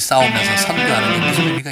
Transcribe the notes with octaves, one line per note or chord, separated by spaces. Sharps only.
A3
G3
B3
A3
G3
F3
D3
E3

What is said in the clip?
싸우면서 선교하는 게 무슨 의미가